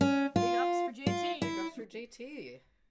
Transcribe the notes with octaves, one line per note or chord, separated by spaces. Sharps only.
C#4
F4
F4
E4